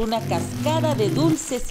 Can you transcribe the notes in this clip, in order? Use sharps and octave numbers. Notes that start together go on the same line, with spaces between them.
G2 C#3 G3 B3 F4
A#2 B3 E6
C3 D#3 E4 G4 F5 C6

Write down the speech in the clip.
una cascada de dulces